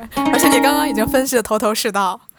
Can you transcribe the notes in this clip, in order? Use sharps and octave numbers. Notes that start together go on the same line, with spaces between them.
C#4
D#4
A#4
C#4
A#4